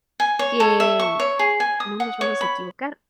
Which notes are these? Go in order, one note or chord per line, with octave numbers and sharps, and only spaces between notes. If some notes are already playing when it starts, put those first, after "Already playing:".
G#5
C#5
A4
E5
C#6
C#5
G#4
G#5
D#6
F#5
C#5
B5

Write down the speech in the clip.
que no nos vamos a equivocar.